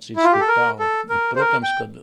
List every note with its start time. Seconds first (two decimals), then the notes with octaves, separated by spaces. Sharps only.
0.16 E4
0.24 F4
0.33 G4
0.41 A4
0.48 A#4
0.79 A4
1.09 A#4
1.36 C5
1.40 A#4
1.63 G5